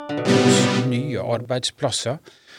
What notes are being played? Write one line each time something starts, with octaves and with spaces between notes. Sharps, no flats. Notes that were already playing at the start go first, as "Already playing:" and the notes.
Already playing: D4
D3
B2
A2 C3 G3 B3
B2
A2
B2